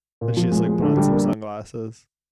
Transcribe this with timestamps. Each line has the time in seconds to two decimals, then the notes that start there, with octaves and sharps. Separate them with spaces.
0.21 A#2
0.37 F3
0.52 G#3
0.66 G#3
0.82 D3
0.97 G3
1.12 A#3